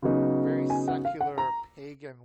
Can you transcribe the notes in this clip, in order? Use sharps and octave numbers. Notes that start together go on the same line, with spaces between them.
C#3 F#3 B3 D#4
G#5
F#5
F5
F#5
A#5